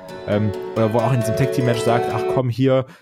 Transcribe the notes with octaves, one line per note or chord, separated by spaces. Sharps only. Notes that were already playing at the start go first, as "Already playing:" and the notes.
Already playing: F#2
F#3 A4
F#3
F#2
A3
A3
F#3
F#3
F#2 B4
A4
A3 F#4
A3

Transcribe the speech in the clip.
Ähm, oder wo er auch in diesem Tag-Team-Match sagt, ach komm hier,